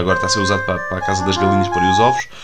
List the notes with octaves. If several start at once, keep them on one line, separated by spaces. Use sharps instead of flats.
C5
D5
G#5
D4
F4
G#5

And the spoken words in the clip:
agora está a ser usado para, para a casa das galinhas para os ovos,